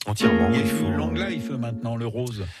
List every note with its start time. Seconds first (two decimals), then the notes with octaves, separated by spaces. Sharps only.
0.20 A3 A#3 C#4 F4 G#4 A#4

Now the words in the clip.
Entièrement. Il y a il du faut... long life maintenant, le rose.